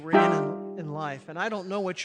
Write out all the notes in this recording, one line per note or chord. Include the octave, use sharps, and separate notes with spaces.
G3 D#4 F4 G4 E5 G5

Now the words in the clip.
we're in, in in life. And I don't know what